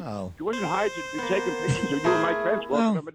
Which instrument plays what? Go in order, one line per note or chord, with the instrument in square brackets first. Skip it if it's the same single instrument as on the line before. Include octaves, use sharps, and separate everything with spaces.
[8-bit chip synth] C5
[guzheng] A#3 B3
[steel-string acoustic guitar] A3 G#4 A#4 [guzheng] E4